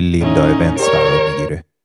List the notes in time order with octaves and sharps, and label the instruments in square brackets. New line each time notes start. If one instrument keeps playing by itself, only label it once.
[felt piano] A2 D3 D#3 [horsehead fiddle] C#4 D#4
[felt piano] G4 D5 C#6 [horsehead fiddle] A#4 C#5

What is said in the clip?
لیندا ایونتس قرار می‌گیره.